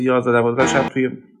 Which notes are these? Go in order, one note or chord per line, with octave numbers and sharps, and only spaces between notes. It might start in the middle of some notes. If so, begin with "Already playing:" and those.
F2 E3 A#3